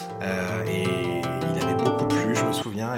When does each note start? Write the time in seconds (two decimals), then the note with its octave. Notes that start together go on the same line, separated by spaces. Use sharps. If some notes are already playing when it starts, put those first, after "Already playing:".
Already playing: F3 G4 A#4
0.09 A2
0.29 A#3
0.48 A2
0.66 E3
0.85 C3
1.04 G3
1.23 C3
1.41 E3
1.61 A2 C4
1.79 A#3
1.85 D4
1.99 A2
2.10 D4
2.16 F3
2.35 C3 C4 E4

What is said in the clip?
euh, et il avait beaucoup plu, je me souviens.